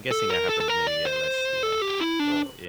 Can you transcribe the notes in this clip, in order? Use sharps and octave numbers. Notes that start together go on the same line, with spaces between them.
A4
A#4
A4
A4
A#4
D5
C5
A4
G4
E4
D4